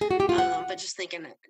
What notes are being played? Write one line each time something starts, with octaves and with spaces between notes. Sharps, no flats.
G#4
F#4
G4
F4
F#5